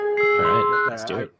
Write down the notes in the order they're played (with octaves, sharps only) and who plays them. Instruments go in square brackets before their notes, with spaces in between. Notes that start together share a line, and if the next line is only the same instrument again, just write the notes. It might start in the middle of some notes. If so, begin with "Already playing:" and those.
Already playing: [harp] G#4 G#5
[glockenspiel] E6 C7
C6
F#6